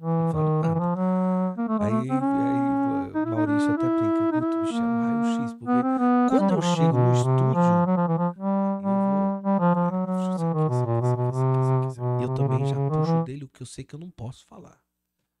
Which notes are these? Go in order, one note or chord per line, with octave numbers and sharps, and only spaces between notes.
E3
D#3
E3
E3
F3
F#3
A#3
A3
G#3
A3
C4
C#4
D#4
E4
D#4
D4
E4
D#4
E4
A#3
B3
C4
B3
C4
G3
F#3
E3
F3
E3
B2
C3
F3
F#3
F3
E3
F3
G3
G3
G3
F3
F3
F#3
F#3
E3
D#3
B2
A#2
B2
B2
C3
B2
C3
C#3
C3
C#3
C#3
D#3
E3